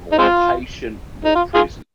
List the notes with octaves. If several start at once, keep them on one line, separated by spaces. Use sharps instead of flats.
D#4
G#3 C4 F4
D#4
F4
F4 G#4